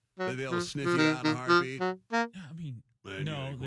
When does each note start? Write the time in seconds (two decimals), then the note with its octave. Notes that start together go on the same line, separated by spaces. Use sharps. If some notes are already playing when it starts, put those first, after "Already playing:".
0.19 F#3
0.51 F3
0.84 F3
0.97 D#3
1.24 D#3
1.48 F3
1.80 F#3
2.12 A#3